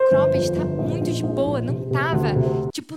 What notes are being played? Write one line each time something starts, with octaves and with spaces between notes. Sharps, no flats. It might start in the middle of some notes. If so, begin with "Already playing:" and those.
Already playing: C5
G1
F2
G1
A#1
A#1
A#1
A#1
C3
C3
D2
C3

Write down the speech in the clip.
cropped está muito de boa, não tava, tipo,